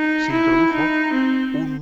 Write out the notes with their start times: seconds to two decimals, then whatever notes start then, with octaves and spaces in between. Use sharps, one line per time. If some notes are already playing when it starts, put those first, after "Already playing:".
Already playing: D#4
0.32 E4
0.73 D#4
1.13 C4